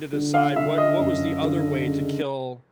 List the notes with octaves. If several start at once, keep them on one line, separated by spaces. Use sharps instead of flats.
D3
F5
D3 E5
D#5
F#2
D3
C#3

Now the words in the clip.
to decide what what was the other way to kill